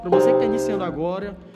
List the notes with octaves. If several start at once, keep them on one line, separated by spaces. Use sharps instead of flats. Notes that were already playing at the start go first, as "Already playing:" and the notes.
Already playing: A#3
C3 G3 C4 D#4 G4 C5